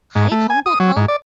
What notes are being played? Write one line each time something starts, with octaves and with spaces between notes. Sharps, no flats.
G#2
A3
G#5
D#6
F#3
G#2
D5